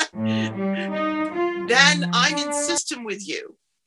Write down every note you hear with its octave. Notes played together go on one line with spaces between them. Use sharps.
A2
G3
D#4
F4
F3
D4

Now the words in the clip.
then I'm in system with you.